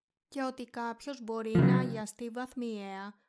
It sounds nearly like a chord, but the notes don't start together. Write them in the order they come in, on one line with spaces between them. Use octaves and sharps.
F3 C#3 F#3